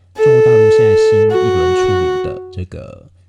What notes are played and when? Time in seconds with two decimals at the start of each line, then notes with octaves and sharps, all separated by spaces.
0.18 A4
1.31 F#4